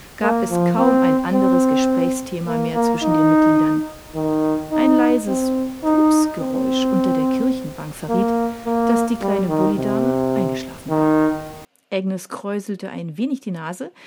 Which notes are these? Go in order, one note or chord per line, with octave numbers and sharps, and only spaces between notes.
A#3
F3
C4
C4
A#3
A#3
D#4
D#3
D#4
C4
D#4
C4
A#3
A#3
G3
D#3
C3
D#3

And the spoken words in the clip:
gab es kaum ein anderes Gesprächsthema mehr zwischen den Mitgliedern. Ein leises Pupsgeräusch unter der Kirchenbank verriet, dass die kleine Bullidame eingeschlafen war. Agnes kräuselte ein wenig die Nase,